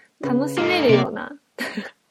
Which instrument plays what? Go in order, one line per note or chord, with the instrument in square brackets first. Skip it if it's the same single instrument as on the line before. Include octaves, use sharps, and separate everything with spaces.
[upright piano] C#3 B4
[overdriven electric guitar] G#2 A#3 [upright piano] D#4 A4
[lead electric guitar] C3 A#3 [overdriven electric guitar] D5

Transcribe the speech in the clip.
楽しめるような